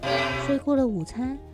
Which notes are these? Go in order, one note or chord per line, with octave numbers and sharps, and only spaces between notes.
B2 A3 C#4